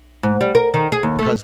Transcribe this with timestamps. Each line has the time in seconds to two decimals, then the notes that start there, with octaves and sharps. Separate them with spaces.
0.23 G#2
0.41 G3
0.55 A#4
0.74 D#3
0.92 G#4
1.03 D#2
1.19 A3